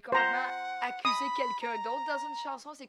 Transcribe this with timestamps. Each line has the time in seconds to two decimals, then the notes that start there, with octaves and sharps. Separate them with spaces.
0.12 C5 F#5 A#5
1.05 B5 D#6
1.61 A#5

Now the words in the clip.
complètement accuser quelqu'un d'autre dans une chanson, c'est